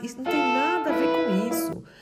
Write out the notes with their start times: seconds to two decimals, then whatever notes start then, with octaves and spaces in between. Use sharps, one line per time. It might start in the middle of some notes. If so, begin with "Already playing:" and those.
0.26 F4 A4
0.88 E4 B4
1.51 E4